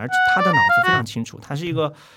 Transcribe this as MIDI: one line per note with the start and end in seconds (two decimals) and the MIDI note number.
0.11 0.37 78
0.39 0.49 74
0.53 0.67 82
0.70 0.79 77
0.84 0.96 66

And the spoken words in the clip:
而且他的脑子非常清楚，他是一个